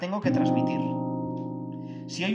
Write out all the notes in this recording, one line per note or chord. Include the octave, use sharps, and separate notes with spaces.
B2 F3 C4 D4 D#4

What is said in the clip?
tengo que transmitir. Si hay